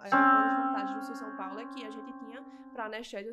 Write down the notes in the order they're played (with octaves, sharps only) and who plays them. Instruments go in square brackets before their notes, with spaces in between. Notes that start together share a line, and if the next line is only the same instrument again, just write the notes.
[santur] C4 C#4